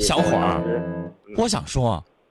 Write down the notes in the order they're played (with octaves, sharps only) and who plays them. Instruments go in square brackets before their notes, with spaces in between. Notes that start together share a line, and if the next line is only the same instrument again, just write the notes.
[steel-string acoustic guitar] F2 E3 E4 D#5 A5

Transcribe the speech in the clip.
小伙儿，我想说。